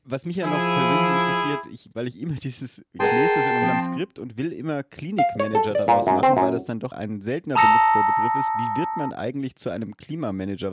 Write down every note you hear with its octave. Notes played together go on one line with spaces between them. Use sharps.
F3 E4 G#4
G#4 A#4 F#5 G5 A5 C6
F3 C4
F5
C#5
A4
D5
A#2
F#2
C4
F#2
A5 A#5 D#6 E6 A#6 C#7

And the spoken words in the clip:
Was mich ja noch persönlich interessiert, ich, weil ich immer dieses, ich lese das in unserem Skript und will immer Klinikmanager daraus machen, weil es dann doch ein seltener benutzter Begriff ist. Wie wird man eigentlich zu einem Klimamanager?